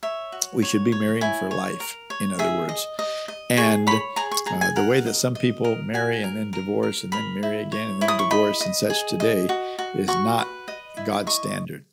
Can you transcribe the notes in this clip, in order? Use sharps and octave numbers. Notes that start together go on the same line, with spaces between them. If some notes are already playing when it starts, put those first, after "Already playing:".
C#5 E5
F#4
C#5
C#5
E4 G#5
C#5
A#4
C#5
G#4 E5
D#5
D#5
D#5
G#4 C#6
C#5 B5
G#4 A#5
C#6
G#4 A#5
G#5
A#4 F#5
D#5
D#5
A#4
F#4 G#5
A#4
A#4
A#4
A#4 B5
E4
C#5
E4
D#6
C#6
D#5 B5
D#5
G#4
D#5
F#4
F#4
F#4 C#6
B4
D#5
E4
D#5 C#6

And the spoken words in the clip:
We should be marrying for life, in other words. And uh, the way that some people marry and then divorce and then marry again and then divorce and such today is not God's standard.